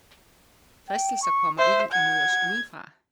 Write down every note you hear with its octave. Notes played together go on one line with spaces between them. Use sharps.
G5
C#6
C5 E5
F#5 G#6